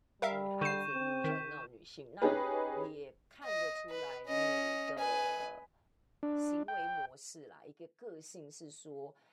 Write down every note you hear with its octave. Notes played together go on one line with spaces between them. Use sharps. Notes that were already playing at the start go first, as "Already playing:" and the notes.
G3 A#4 E5 F5
D3 C#6 G6 C7 E7
C4
D#3 B6
C#4 D#4 G4 G#4 B4
D#5
B4
C#4 D#5
B4 G#5
D4
G5